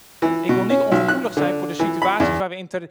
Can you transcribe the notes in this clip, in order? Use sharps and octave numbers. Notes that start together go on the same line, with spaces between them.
E3
B2
C#4
B1
F#6
D3
E3
B5
E2